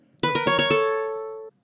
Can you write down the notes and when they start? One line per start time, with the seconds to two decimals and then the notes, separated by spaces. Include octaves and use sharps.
0.23 B4
0.35 A#4
0.47 C#5
0.59 C#5
0.70 A4